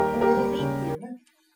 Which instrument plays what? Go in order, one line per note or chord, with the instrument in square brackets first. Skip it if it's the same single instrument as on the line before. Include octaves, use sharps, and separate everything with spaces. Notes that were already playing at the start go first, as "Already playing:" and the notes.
Already playing: [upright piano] D#2 G3 G4 A#4
A#3
G4 A#4
G3
C#3